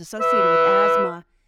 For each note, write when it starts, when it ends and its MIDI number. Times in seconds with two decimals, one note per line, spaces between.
0.21 1.08 71
0.21 1.08 76